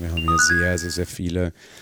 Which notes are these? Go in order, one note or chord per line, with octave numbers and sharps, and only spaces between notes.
F7
D#6
F#6
G#6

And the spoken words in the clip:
Wir haben hier sehr, sehr, sehr viele,